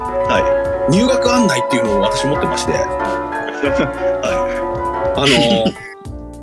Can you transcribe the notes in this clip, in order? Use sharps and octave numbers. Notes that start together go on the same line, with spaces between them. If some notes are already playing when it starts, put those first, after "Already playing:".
Already playing: B3 F#5 A5
F#3
B5
A5
C#4 F4
G#5
F#3
C#4 F4
B5
A3 A5
B5
C#4 F4
G#3 A5
G#5
B3 F4 B5
A5
F#3
A3 D4 F4
A3 G#5
F#5
C#4 F4
F5
F#3
B3 F4
F3
B4
A3 C#4 F#4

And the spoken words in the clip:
はい。入学案内っていうのを私持ってまして、 はい。あのー、